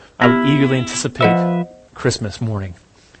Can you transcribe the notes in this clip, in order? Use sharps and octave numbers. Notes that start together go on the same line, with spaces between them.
B3 E4 G4
F3 B4 C5 D#5 E5 F#5